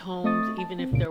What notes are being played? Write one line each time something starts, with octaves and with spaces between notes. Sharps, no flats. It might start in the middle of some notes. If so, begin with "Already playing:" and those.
A3 C4 D#5 C#6 D#6 A6
A5
C4
C2 A#2 C#3 D7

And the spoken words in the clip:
homes, even if there